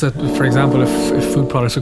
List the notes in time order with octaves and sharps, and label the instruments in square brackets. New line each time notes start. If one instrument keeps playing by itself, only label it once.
[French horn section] F#3 A3 A#3 D4 E4 F#4